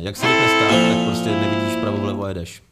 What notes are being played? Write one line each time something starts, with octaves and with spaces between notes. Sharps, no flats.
C4 E4 A4
A#2 F3
E4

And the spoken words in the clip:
Jak se řekne start, tak prostě nevidíš pravo vlevo a jedeš.